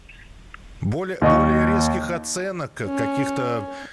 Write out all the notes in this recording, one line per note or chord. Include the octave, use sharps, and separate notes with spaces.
D#2 D#5 C#6
C#4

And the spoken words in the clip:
Более, более резких оценок, каких-то